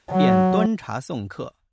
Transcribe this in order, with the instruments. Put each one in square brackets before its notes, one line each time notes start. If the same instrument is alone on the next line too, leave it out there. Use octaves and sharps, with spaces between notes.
[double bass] F#3